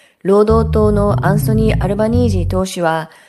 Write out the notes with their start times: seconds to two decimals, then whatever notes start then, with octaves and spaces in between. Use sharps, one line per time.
0.50 D#2
0.83 A1
1.10 B2
1.25 D#3
1.42 C3
1.55 A1
1.82 C#3
2.14 F#2
2.29 F#1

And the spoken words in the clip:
労働党のアンソニー・アルバニージー党首は、